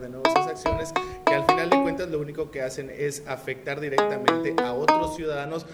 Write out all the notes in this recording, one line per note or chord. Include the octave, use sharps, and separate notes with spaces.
E4
F#4
E4
F#4
E4
F#4
C#4
G#3
E3
B3
D#4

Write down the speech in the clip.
de nuevo esas acciones, que al final de cuentas lo único que hacen es afectar directamente a otros ciudadanos.